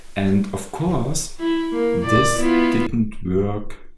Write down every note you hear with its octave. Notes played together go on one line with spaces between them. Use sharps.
E4
A#3
A#2 D5
B3 E4 F4